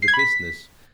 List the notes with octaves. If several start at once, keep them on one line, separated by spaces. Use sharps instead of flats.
C7
G#6
B5
B6